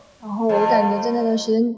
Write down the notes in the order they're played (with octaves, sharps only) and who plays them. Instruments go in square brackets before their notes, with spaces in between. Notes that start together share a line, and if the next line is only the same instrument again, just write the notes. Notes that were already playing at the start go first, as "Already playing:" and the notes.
[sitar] F2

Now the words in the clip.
然后我感觉在那段时间